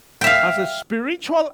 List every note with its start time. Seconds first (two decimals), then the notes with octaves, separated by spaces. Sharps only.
0.21 G5
0.24 E5
0.27 F5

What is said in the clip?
as a spiritual